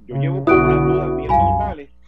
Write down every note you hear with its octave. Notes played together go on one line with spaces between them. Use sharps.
C#3
B1 D3 B3 E4 F#4 D#6 F#6 D7
C2 F#2 F5 G#5 B5